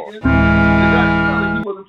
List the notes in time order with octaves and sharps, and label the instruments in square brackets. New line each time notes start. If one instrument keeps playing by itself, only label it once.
[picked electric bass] D1 C4 [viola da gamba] E3 G#3 [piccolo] F6